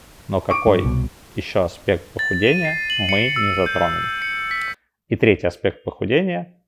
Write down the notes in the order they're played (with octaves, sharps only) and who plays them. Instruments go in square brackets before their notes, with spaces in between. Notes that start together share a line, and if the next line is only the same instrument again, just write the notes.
[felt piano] C#6 D6 D7
[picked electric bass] G2
C2 B2
[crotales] A6
D#7
C7
F#7
C#7
E6
G6
C#7
B6